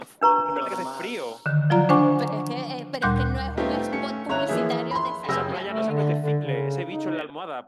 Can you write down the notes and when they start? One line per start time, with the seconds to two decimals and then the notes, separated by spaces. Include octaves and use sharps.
0.21 D4 B4 A#5 C#6
1.46 D3 D#3
1.70 F3 F#3 F4 D5 A#5
1.89 D4 C5 F#5 G#5 C#6 D6
3.02 D2 A#2 G3 C6 F#6 G6
3.57 A3 B3 C4 D#4 F4 G4
3.92 A3 C#4 C#7
4.29 G1 E4 C#5 A#5 F#6 F7
4.49 E3 F3 A#3 G#4 E5
4.91 B5 C6
5.28 F#2 C#3 G4 E6 A#6
5.69 A3
5.89 D3
6.22 D3
6.43 C#3
6.88 D#4